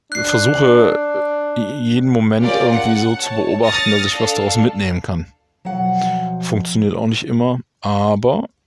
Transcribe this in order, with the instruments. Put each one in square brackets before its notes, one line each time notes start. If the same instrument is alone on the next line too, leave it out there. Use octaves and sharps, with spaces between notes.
[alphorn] D4 [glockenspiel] F#6 C7
[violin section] C#4 F4 G4 G#4 A#4 D5
F#5
C#5 A5
D#6 F6 A6 A#6 C#7
D4 A4 F5
[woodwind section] B2 F3 [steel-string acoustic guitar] F#3 F#5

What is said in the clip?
versuche jeden Moment irgendwie so zu beobachten, dass ich was daraus mitnehmen kann. Funktioniert auch nicht immer, aber